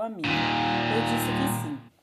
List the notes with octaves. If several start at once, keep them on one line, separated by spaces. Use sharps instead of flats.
D#2 A#2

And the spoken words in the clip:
amigo. Eu disse que sim.